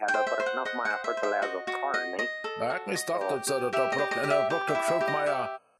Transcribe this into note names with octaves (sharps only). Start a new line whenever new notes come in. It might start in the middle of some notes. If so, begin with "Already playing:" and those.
G5
C5
E5
C5
F#5
D#5 F#5
F#5
C5
E5
C5
E5
F#4 D#5
F#4
D#5
D#5
A4
F#4
D#5
G4
G4
G4 E5
D#5
G4
D#5
G4
E5
G4
E5
E4
E5
G4
D#5
G4 E5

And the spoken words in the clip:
had, dat wordt nog maar fertilizer als karn, niet? Na, ik mis dacht, dat ze dat braucht, en dat braucht ook schuld, maar ja,